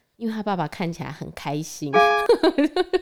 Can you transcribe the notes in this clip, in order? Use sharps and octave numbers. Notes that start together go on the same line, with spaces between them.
G#4 F5 G#5 D6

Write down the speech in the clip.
因为他爸爸看起来很开心，